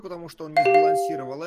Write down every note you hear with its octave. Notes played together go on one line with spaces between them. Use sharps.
F5
G4
F5